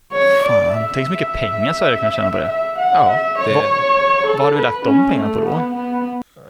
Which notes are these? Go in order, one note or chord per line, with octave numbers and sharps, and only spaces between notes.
C#5
D5
E5
E5
F#5
E5
C#5
A4
B4
C#4
A3
B3
B3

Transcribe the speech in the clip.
Fan, tänk så mycket pengar Sverige kan tjäna på det. Ja, det Va- Vad hade vi lagt de pengarna på då?